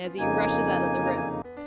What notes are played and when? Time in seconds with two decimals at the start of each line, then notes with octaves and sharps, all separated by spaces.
0.18 F2 C#3 A#3 D#4 G#5
1.05 A#5
1.17 G#5